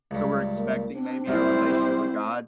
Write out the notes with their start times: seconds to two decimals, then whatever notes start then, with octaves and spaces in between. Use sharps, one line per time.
0.11 C#2 G2
0.57 A#3
0.94 C4 D4
1.28 C2 F#2 E4 G4 A#4 C5